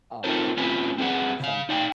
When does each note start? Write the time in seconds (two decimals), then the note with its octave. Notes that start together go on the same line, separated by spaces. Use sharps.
0.24 C4 D#4 F4 A4 A#4 C5
0.57 C4 C#4 F4 G4 B4 G#5
0.98 C4 G#4 B4 F#5
1.40 C#3 F5
1.69 D#4 D5 F5 G5